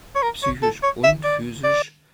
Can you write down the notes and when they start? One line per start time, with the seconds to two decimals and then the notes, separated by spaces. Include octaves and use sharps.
0.15 C#5
0.22 A#4
0.43 C#5
0.62 A4
0.83 C#5
1.04 E5
1.23 D5
1.64 D5